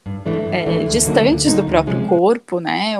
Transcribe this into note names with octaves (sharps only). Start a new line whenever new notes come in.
G2
E3 A3 D4
G2
E3 A3 D4
D2
D3 F#3 A#3 D#4
D2
D3 F#3 A#3 D#4
D2
C3 F3 G#3 C#4